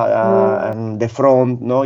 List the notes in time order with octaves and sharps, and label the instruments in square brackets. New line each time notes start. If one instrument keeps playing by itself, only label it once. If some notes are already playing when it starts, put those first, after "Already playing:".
[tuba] G3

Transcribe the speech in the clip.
eh, de front no?